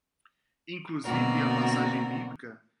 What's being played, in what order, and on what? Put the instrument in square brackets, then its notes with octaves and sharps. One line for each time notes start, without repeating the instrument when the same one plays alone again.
[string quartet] B2 D3 A#3 C4 F#4 A#4